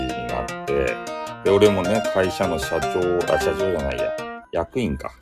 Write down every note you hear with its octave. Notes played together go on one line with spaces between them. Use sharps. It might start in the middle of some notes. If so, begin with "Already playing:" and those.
Already playing: F5
A#3
F3
F3
F3
A#3
D#4
A#2
D#4
A#3 D#5
D#4 F5
F5
D#4 D#5
D#3 G5
G3 F5
D#3 G5
G3 F5
D#3
C4
G5
G3 F5
D#4
D#4
D#4
A#3